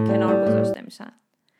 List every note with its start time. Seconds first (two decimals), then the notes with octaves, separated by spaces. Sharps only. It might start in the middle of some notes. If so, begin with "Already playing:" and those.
Already playing: A2
0.09 G3
0.28 G3
0.46 A2